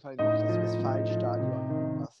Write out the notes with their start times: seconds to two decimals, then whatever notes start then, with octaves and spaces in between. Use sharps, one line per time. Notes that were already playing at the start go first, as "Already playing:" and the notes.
0.19 A2 D#4 D#5
0.49 F3
0.79 A2
1.10 F3
1.39 C3
1.69 D#3